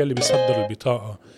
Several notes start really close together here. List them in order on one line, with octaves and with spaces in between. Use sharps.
F#5 D5 D#5 C5 G#5